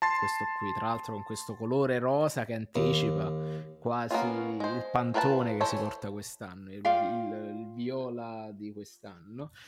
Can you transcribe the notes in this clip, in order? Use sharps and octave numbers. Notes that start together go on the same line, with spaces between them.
A5 C6 A6 C7
D#2
A#3 B3 C#4 F4
G#3 C5
F4 A#4 B4 G5 A5
E3 A4 C5 C#5
F4 D5 F5 G5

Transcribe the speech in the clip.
questo qui, tra l'altro con questo colore rosa che anticipa quasi il pantone che si porta quest'anno, il, il, il, viola di quest'anno,